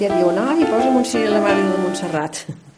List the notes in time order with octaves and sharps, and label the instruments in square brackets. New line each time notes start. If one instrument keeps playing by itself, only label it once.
[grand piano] E4 G4
F4 A4
C4 E4
D4 F4
E4 G4
D4 F4